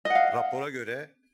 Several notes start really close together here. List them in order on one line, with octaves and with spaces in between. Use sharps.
D#5 F#5 F5